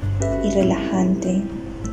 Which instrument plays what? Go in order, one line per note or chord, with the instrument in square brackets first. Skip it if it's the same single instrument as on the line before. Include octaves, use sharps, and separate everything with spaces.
[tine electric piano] C#4 G4 A4 B4 E5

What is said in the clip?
y relajante